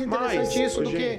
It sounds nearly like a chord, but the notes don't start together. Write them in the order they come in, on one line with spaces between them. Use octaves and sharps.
A#4 G#5 F4 C5 A4